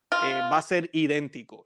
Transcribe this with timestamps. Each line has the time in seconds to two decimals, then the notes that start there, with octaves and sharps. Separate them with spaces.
0.12 F4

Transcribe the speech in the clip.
eh, va a ser idéntico.